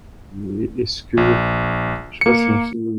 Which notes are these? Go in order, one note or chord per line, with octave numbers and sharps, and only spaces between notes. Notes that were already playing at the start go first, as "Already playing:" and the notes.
A#1
A#3 C#7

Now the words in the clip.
et est-ce que je sais pas si